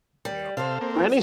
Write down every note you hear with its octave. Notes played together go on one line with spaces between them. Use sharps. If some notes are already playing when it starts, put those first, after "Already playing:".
G3
C3 A4 C5 F5
A#3 C4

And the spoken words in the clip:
Yeah. for any